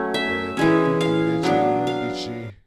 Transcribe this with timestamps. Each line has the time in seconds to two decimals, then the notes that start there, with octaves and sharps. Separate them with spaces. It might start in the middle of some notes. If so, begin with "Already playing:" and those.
Already playing: F#3 A3 C#4
0.14 E5
0.57 E3 G#3 C#4
1.01 F5
1.43 F#3 B3 D4
1.87 F5